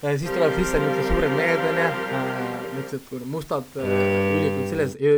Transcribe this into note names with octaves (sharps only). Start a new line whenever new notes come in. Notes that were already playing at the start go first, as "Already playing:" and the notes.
F3 G3 C4 G4 A#4 F5
G2 G4